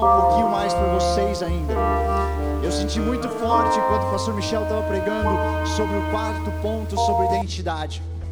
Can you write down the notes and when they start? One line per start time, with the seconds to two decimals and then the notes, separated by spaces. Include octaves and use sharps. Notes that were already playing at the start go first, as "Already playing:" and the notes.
0.02 G3 G4 C5 F5 A#5 D6
0.16 F3
0.30 D#3
0.43 F3
1.68 A3
1.75 G3 D4 F4 A#4 F5 A5
2.05 G3
2.34 D3
2.62 D3
2.92 D#3
3.21 A#3
3.30 A3
3.40 A#3
3.49 C4 D#4 A4 D#5 A#5 D6
4.37 D#4
5.23 A4 D#5 A5 C6
6.97 G4 A#4 F5 A#5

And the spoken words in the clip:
um pouquinho mais por vocês ainda. Eu senti muito forte enquanto o pastor Michel estava pregando sobre o quarto ponto sobre identidade.